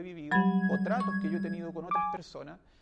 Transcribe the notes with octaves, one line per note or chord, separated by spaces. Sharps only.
F#3 G3 B5 G#6
C#6
G#5 D6